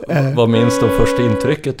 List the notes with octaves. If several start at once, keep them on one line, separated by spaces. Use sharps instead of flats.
C#4 B4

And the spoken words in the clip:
Uh, Vad minns de första intrycket?